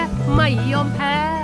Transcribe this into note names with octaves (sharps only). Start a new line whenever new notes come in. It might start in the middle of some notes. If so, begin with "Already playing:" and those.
C3
A#2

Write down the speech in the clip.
ไม่ยอมแพ้